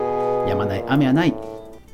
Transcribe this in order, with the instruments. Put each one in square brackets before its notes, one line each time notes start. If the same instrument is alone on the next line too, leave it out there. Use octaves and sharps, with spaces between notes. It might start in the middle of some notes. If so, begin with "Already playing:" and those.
Already playing: [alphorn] B2 [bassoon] G#4
[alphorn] A#2
A2